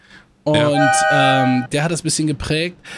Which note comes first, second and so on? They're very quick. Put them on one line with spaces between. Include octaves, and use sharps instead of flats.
G5 D#5 F#6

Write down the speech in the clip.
Und ähm, der hat das ein bisschen geprägt.